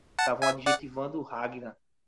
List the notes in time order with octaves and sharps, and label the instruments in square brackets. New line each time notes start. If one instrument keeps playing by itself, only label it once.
[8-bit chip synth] F#5 A5
E5 G#5
D5 F#5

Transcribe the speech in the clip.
estavam adjetivando o Ragnar,